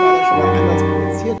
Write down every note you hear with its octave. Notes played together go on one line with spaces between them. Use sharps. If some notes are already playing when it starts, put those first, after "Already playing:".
Already playing: F#4
F#2 D#3 G3